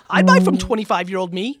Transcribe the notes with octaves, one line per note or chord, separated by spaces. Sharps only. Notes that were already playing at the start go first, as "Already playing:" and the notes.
F#3